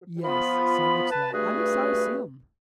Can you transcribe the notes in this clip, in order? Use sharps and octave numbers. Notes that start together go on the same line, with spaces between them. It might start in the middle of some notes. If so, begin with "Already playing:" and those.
F3 B3 F4 B5
B4 A5
G2 A3 F#4 G#4 B4